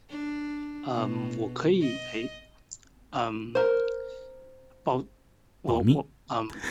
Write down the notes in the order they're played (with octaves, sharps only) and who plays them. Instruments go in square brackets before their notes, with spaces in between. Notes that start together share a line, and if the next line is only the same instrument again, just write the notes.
[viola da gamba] D4
B2
D#5
[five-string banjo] A#4 C5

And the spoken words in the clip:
嗯，我可以，哎，嗯，保，我我，嗯，